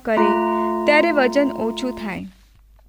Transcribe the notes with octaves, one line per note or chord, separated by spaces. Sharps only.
A3 F4 A#5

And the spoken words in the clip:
કરે, ત્યારે વજન ઓછું થાય.